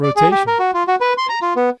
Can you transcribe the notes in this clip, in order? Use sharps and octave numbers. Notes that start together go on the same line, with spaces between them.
D5
G#4
G4
A#4
F#4
F4
F#4
B4
C6
A#5
F4
B3